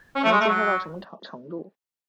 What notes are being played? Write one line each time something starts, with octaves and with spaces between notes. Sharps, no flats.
C#4
A3
G#3
A3
F#3